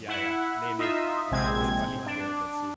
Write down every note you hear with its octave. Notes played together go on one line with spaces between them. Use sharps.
E4 F#5
D#4 F4 D#5 E5
A#1 C3 G#3 C4 G#6
D4